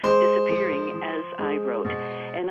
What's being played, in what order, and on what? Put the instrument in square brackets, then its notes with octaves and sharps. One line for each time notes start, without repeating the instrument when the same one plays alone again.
[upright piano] G#3 C5 C6
F3
F3
G#3
B2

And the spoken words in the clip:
disappearing as I wrote, and